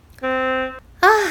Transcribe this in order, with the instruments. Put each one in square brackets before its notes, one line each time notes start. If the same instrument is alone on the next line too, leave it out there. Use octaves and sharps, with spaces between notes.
[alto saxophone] C4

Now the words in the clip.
啊，